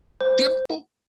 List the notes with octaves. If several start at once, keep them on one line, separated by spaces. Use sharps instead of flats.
C5